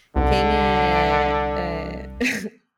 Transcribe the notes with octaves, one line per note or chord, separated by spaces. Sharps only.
C2 D3